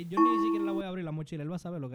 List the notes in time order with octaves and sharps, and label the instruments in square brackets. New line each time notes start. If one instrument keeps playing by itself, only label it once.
[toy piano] E4 A5 C#6